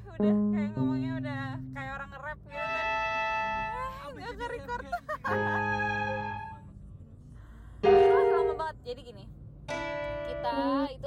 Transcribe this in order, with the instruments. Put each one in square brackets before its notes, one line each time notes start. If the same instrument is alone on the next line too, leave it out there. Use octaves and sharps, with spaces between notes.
[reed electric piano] G#3
C3
[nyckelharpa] E5 A5
[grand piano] G#2 G#4 [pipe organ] C5 [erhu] G#5 [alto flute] A5
[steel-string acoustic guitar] G4 G#4 A#4 F5 F#5 G#5
[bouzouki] D4 E4
[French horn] C#4